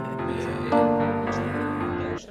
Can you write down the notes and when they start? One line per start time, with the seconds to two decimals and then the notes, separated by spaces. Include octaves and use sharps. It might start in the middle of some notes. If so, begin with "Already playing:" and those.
Already playing: A2 C3
0.19 F2
0.45 G1
0.72 D3 A#3 D4
1.00 G2
1.27 G1
1.54 D3
1.80 F2